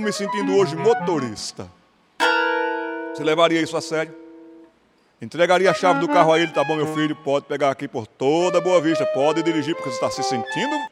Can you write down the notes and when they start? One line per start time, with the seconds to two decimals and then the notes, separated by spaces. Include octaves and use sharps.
0.01 C#5
0.14 D#5
0.27 B5
0.40 C#4
0.57 C#3
0.74 C#3
0.88 F#5
1.00 F3
1.13 A3
2.20 E4 A#4 B4 A5
5.65 D#5
5.82 C#4
6.07 D4
6.32 G5
6.54 G#5
6.79 D#3
6.95 C#6
8.40 D5
8.89 D#5
9.22 A4
9.72 C5
10.16 G4
10.47 A5